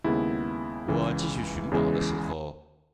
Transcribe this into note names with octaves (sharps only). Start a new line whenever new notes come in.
D#2 C#3 G#3 B3 E4
C#2 C#3 E3
E2 C#3 E3 G#3